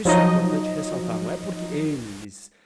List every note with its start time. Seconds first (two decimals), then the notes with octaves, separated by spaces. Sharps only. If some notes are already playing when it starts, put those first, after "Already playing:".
0.05 F3 F#3 D#4 D#5